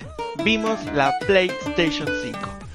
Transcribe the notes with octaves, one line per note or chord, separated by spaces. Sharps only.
A#4
E4
G2
G#2
F#5
B4
C5
D4
D4
B4
G3